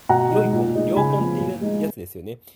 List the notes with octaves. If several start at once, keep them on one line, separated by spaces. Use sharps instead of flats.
B2 F#5 A#5
D#4
G#3
A#2
G#3 D#4
C#3 G#5 B5
F3 B3
A#2
G#3 D#4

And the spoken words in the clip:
良い本良本っていうやつですよね、